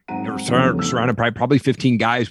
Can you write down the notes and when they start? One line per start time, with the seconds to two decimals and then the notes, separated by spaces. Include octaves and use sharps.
0.08 G#2 F#3 C4 F#5 A#5 D#7
0.48 E2 C#3 F3 G3 A3 B3
0.79 E6